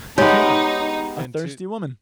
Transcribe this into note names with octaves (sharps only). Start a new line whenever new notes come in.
G#3 B3 D#4 G4 C#5